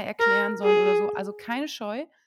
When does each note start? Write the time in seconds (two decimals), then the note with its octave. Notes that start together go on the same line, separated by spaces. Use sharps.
0.20 A#4
0.63 G#4